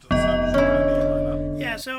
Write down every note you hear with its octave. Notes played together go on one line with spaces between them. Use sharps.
F1 F2 B3 D#4 G4 D#5
D3 C#4 E4